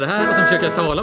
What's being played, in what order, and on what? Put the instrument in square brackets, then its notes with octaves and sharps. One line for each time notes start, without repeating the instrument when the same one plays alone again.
[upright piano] G#3 B3 [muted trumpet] E4
[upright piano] E3 G#3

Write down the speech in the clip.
det här? Och sen försöker jag tala